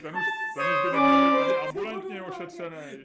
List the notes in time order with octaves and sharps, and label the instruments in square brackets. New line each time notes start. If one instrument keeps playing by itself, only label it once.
[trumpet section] A5
C5 C#5 D#6
[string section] C#4 [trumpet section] D5 B5 D6
[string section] C5